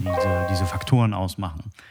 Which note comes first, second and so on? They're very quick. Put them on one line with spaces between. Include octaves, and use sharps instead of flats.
D#5 C#6 G5 C5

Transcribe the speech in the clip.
diese, diese Faktoren ausmachen.